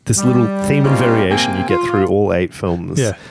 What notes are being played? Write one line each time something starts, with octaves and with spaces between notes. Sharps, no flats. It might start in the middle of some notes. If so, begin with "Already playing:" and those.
G3
G3 A#3 C4 C#4 D#4 F4
C3 A#3 C4 G5 G#5
F4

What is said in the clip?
this little theme and variation you get through all eight films Yeah.